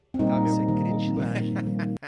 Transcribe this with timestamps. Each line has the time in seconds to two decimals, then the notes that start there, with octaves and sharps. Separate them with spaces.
0.14 C4
0.19 A#2 G3 A#3 D#4
0.68 D#3 A#3
1.08 C4
1.17 A#2 F3 A#3 D#4
1.66 D#3 G3 A#3